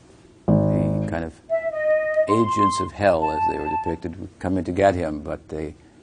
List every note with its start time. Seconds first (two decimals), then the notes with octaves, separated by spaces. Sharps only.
0.48 G#1
1.50 E5
1.71 D#5
2.28 C6
3.21 A5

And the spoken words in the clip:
the kind of agents of hell, as they were depicted, coming to get him, but they,